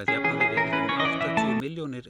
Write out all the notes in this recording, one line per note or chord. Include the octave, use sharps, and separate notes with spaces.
C#4 G#4
E3 G#4
C#4 G#4
E3 A#4
C#4 B4
C#4 C#5
D#5
E3 D5
E3 E5
A3 A5